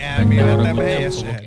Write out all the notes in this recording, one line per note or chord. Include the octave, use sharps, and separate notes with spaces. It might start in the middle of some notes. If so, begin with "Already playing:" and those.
G#2 A#3
F4 G#4 C#5
A#3
F4 G#4 C#5
F#3